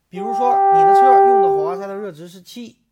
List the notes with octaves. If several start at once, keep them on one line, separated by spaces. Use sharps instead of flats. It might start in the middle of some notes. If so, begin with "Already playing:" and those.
G4